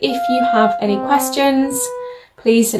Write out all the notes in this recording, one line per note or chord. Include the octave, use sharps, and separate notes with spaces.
F5
C4
B4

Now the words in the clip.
If you have any questions, please